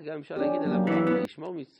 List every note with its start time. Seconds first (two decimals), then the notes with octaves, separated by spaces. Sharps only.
0.36 C#4 D4 G4
0.65 F#3 A#3 G4
0.87 E3 B3
1.07 B3